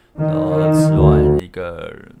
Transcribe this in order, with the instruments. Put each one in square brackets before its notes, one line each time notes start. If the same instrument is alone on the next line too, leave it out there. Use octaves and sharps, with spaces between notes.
[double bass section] D#3
D#3
D2